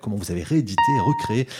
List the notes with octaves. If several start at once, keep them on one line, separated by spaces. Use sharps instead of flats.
A#5